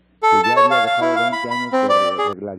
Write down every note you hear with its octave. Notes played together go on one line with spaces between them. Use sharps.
A4
A5
C#5
F5
F5
E4
F5
B5
B5
C4
D5
G#4